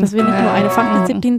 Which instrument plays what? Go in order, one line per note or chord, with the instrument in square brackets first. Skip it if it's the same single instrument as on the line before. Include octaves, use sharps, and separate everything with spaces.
[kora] B2 [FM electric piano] E5
[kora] B2
[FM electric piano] C#5
[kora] F#3
[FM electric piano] C#5
[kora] E4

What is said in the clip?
jetzt? Dass wir nicht Ja. nur eine Fachdisziplin Mhm.